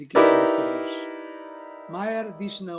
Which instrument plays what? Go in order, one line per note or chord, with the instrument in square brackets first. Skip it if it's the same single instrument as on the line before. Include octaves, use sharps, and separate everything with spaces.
[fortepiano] D#4 E4 G4 A#4 B4 D5